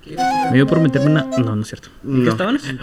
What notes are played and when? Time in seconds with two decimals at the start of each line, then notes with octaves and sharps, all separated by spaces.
0.18 C4 F#5
0.31 G#5
0.44 F#5
0.67 D#5
0.95 C#5
1.06 D#5
1.16 E5
1.32 E5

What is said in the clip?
Me dio por meterme una. No, no es cierto. ¿En No. qué estaban?